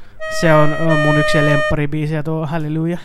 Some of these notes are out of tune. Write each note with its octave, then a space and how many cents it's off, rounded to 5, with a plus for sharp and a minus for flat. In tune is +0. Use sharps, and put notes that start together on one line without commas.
D#5 +25
D#5 -30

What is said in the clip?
Se on mun yksi lempparibiisi ja tuo Halleluja.